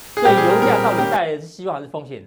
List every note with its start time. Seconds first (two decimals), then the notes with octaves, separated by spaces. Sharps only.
0.17 G#4
0.25 A#2 G3 C4 G4
0.37 G#4
0.49 A#4
0.62 A#2 G3 C4 A#4
0.98 D#3 G3 A#3 C#4 G4